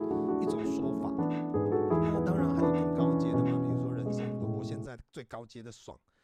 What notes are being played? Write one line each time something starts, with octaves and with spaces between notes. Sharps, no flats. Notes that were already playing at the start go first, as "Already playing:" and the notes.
Already playing: A3 E4 F#4 G#4 A4
A3 D4 F#4
D4 F#4
A3 E4 G#4
C#4 E4
A3 C#4
C#4
E3 B3 D4
G#2 G#4 B4
G#4
F#4 A4
E2 E4 G#4
B3
E2
C#4
E4
E3 B3 D4
E3 C#4
B2 C#4
B2
G#3
A2